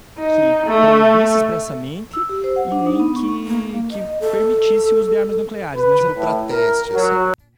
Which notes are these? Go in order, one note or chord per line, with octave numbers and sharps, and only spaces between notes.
D#4
A3
E6
G4
C5
F#5
D4
D#4
B3
C#6
A#3
D#5
A4
B4
A2
A#4
F#3